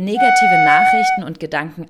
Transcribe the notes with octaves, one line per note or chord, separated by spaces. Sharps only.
F#5